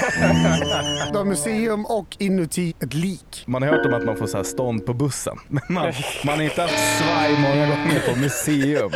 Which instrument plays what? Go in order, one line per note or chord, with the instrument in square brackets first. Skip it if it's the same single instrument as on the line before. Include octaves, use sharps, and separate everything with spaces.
[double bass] F1 E2
D3
[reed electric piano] C#4 F4 A#4 F#6 G6
[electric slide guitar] D4 A4 D#5